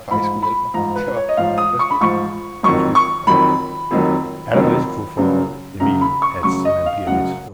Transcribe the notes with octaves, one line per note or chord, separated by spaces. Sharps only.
G#2 F3 B5
B5
G#2 F3 A#5
B4
C#5
D#5
G#2 F3 F5
D#6
C#6
B5
G#2 F3 C#6
F2 D#3 F#3 C#6
C#6
F2 D#3 F#3 B5
F2 D#3 F#3
F2 D#3 F#3
F#2 C#3 F#3
F#2 C#3 F#3 A#5
B5
C#6
F#2 C#3 F#3 C#6
D#5
F5
F#2 C#3 F#3 F#5